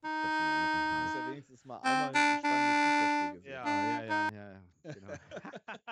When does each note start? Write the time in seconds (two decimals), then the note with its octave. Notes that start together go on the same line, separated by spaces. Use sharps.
0.04 D#4
1.85 C4
2.15 D4
2.44 D4
3.65 D4
4.10 D#4